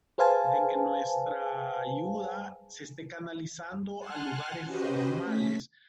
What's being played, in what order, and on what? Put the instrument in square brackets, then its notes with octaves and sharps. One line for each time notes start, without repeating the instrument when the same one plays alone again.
[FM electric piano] G#4 B4 C5 F5 G#5 A5
[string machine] F#5 G#5 A5 C6 F6 F#6
C#4 F#4 G4 B4 C5 D#5
A3 C#4 B6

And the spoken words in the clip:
de que nuestra ayuda se esté canalizando a lugares formales.